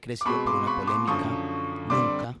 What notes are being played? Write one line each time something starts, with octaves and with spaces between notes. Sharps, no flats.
D6
B2 G#3 C4 B5 C#6
C6 D6
B5 C#6
C6 D6
F#2 D3 F3 C#6 D#6
D3 G3 C4 C6 D6